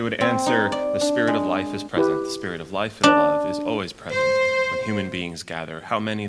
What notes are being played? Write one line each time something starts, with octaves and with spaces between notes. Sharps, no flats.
C4
D#4
D5
D4
G#3
E4 G4 B4
D4
C5